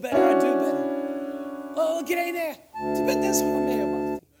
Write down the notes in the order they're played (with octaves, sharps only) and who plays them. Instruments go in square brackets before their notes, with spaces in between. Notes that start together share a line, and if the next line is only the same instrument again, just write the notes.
[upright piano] C#4 D4 E4 F#4
[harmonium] D2 A5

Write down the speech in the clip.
better I do better. Och grejen är, du behöver inte ens hålla med om allting.